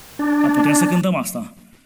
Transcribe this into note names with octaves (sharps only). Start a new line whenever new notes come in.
D4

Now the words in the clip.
Dar putem să cântăm asta.